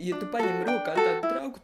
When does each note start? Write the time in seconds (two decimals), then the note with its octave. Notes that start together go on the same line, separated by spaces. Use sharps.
0.12 D4
0.39 F#4 A4
0.67 D4 G5
0.95 F#4 A4
1.23 E4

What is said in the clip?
ja tu paņem rokā tādu trauku,